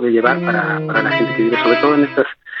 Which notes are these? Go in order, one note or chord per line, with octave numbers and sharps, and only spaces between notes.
D#4
F3 E4
F4
D#3
C#3 E4
E4
C3
D#4
E4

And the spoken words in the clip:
de llevar para, para la gente que vive sobre todo en estas